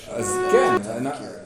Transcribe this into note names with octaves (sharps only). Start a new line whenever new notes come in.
F#4